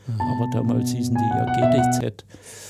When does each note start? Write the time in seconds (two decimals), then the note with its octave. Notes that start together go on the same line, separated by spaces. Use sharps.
0.20 B2 A5
0.68 B2
1.15 B2 G#5
1.31 F#5
1.47 F#5
1.62 B2 E5
1.78 F#5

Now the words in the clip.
aber damals hießen die ja GDZ,